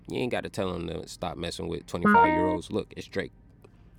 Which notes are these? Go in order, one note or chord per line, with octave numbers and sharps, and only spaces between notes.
G#3
A#4
D#4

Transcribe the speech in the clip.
You ain't got to tell him to stop messing with 25 year olds. Look, it's Drake.